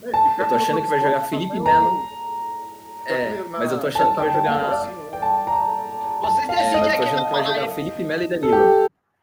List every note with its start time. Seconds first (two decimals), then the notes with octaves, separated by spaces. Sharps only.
0.14 A5
1.66 A#5
3.95 A5
4.20 G5
4.46 F5
4.71 D5
5.13 G5
5.22 A5
5.47 A#5
6.24 A5
6.49 F5
6.74 D#5
8.43 A4
8.52 G4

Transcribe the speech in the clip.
É, eu tô achando que vai jogar Felipe Melo. É, mas eu tô achando que vai jogar. Vocês decidem é, mas eu tô achando que vai jogar Felipe Melo e Danilo.